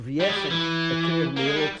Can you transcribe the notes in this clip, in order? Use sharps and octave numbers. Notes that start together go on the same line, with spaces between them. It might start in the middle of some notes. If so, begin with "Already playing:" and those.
G3
G#3
G3
E3
A#3
G#3
G3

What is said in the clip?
viessem a crer nele ou que